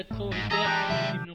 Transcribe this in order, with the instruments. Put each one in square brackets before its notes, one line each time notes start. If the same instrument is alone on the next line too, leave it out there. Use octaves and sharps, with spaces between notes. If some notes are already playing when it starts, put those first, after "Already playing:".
[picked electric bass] G1 A2 A3
[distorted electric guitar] G#2
[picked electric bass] E3 [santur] G#4 E6 [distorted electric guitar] D#5 [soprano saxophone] A#5
[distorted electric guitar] G3 G#3 [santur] D4 G4
[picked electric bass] C3 D#3 F#3 [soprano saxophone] E5